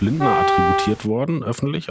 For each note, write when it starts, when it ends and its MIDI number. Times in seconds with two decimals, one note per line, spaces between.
0.21 0.92 67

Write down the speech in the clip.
Lindner attributiert worden, öffentlich.